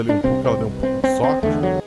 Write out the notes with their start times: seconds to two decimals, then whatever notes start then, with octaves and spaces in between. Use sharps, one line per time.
0.09 D4
0.24 C2 C3 C4
0.45 C4
0.83 C4
1.04 C4
1.23 C4
1.43 E2 D3 A3
1.63 F#3